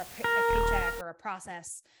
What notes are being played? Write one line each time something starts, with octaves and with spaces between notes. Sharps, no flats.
A#4
D#1